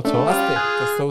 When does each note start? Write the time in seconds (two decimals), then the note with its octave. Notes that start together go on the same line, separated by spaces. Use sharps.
0.05 A3 C#4 D4 A4
0.30 G3 C#4 F4 F5
0.56 G#4 F#6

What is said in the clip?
co? Vasty, to jsou